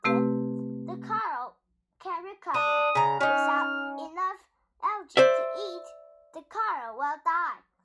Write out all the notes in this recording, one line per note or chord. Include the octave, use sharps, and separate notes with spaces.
C3 A3 C4 G4 B4
D4 D#6
C#3 A#5
C#4 D#4 F6
C5 D5 E5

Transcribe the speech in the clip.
the coral can recover. Without enough algae to eat, the coral will die.